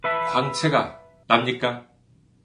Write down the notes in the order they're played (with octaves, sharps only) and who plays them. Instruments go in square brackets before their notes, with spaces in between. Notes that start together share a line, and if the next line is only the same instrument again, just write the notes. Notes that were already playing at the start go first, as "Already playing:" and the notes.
[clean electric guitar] B4 E5 A5 B5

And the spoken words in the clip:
광채가 납니까?